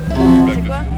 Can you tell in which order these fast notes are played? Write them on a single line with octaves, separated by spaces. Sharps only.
E4 C3 F#4 F3